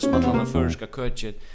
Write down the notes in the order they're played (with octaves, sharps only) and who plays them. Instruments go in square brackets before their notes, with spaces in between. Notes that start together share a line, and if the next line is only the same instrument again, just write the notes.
[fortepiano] C#4
[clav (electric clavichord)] E2 [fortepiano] C4
[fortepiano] B3
[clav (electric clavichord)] C3 [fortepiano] A#3
[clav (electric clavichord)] E2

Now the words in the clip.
som allan av førska køtjet.